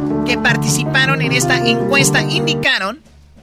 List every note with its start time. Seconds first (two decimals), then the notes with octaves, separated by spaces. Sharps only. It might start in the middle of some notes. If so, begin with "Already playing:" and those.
Already playing: D2 D3 D4
0.10 A3
0.29 A3
0.49 D3
0.67 D3
0.86 D#4
1.05 D#3
1.24 C3
1.42 F4
1.61 A#3
1.80 G3
1.99 D3
2.17 D#4
2.36 A#3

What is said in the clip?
que participaron en esta encuesta indicaron